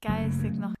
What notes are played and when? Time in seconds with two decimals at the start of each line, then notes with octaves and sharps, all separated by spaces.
0.08 F#1 F#3 A3
0.24 C#3
0.39 F#2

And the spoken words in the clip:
geistig noch